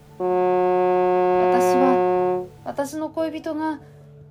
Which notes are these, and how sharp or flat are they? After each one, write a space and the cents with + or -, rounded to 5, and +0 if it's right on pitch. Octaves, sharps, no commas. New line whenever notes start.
F#3 -30